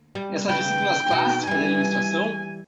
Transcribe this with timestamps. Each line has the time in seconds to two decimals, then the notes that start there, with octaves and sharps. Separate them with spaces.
0.15 G3
0.49 C#3 B4 G5
1.11 B2 D#4
1.47 E3 G3 G#5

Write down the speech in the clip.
essas disciplinas clássicas de administração,